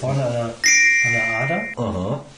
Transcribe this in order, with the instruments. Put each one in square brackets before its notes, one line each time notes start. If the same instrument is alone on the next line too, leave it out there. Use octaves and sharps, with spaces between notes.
[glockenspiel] A#6 C7 D7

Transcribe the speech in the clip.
vorne an der, an der Ader. Aha.